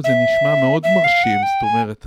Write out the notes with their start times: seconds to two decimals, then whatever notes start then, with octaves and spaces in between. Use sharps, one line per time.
0.04 E5
0.83 E5
1.04 F5
1.24 F#5
1.43 G5
1.64 G#5